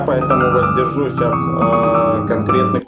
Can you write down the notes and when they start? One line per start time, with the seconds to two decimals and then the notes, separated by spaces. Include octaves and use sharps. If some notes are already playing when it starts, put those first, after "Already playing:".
Already playing: C#2 F3
0.09 D3
0.21 D#6
0.30 G2 D6 E6
0.41 D#6 F6
0.51 G2 D6 E6
0.63 D6 E6
0.74 E3
0.96 C3
1.17 E2 D6 E6
1.32 C#6 D#6
1.40 E2
1.61 G3 C#6 D#6
1.73 C#6 D#6
1.83 D#3 C#6 D#6
1.94 D6 E6
2.06 G#2
2.27 G#2
2.49 F#3 D6 E6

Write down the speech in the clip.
поэтому воздержусь от э, конкретных